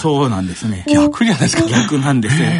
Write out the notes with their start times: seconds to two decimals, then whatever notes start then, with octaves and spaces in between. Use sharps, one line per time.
0.86 D4
1.54 E4